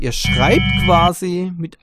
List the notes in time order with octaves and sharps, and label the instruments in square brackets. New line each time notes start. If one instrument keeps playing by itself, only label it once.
[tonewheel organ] B1 A2 C#3 F#3 G3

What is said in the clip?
Ihr schreibt quasi mit